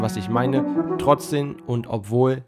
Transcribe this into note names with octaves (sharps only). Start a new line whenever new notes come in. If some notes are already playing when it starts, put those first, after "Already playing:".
Already playing: F#3
B3
C#4
D4
E3 E4
F#4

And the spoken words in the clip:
was ich meine. Trotzdem und obwohl